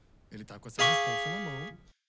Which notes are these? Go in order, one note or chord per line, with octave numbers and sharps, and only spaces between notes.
G#4 F5 B5 C#6 D6